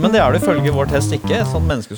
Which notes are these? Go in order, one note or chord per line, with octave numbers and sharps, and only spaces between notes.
A3
G1
G#2
D4
C#3
F#2
D2
G#2
G2
C3
E2